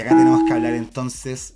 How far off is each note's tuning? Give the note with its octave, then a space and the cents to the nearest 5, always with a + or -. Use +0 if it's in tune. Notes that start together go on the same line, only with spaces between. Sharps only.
E4 -30 G#5 +0